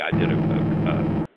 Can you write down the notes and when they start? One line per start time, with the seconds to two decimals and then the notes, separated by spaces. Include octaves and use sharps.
0.12 D1 D2 G#2 E3